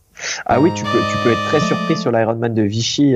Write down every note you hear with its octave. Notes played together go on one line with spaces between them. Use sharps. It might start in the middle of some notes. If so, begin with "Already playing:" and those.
G#2 A#5
D5 D#5
F3 G#3 A3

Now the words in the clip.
Ah oui, tu peux, tu peux être très surpris sur l'Ironman de Vichy.